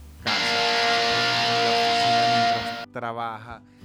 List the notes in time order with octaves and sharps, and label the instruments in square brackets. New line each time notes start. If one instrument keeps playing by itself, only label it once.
[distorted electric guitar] A#3 D4